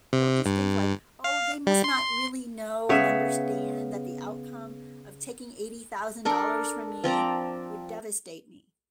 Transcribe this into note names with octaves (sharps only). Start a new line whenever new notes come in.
C3
G2
F5
G3
C6
C#3 B3 C#5 E5
D4 A4 A#4
F3 C4 D5 A#5